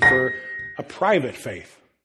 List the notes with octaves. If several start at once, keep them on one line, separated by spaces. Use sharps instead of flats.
A#6